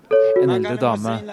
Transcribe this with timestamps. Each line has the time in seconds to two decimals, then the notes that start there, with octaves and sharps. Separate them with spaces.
0.11 A4 C#5
0.36 F#4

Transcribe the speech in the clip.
En eldre dame,